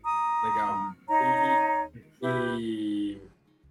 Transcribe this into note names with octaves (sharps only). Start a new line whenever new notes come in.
A#5 D#6
D#4 C#5 A#5
E4 G4 B4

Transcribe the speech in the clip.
Legal. E, e, e,